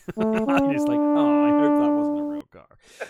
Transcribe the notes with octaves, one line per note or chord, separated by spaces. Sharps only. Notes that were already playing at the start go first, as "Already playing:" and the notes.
A3
C#4
D4